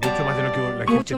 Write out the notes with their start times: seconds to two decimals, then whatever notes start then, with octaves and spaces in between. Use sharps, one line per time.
0.03 F#2 B2 G3 D5 A5
0.88 A3 A#3 G#4 C#6